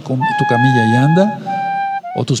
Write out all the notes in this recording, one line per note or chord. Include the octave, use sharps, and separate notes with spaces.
A5
G#5
G5
F5
F#5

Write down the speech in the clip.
tu camilla y anda, o tus